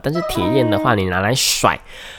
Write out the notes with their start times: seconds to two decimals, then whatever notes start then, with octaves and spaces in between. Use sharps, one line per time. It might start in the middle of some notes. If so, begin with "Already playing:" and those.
0.15 E5
0.22 D#5
0.28 F#4
0.35 E4
0.42 D#4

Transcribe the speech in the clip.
但是铁链的话，你拿来甩，